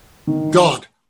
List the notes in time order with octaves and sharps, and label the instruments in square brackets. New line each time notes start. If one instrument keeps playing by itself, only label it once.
[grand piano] D#3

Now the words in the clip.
God